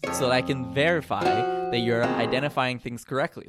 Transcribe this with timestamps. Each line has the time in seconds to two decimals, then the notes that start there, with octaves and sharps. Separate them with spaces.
0.04 F2 C#5
1.21 F3 F#4
2.03 D#2 B2 F3 G#3 A#3 C4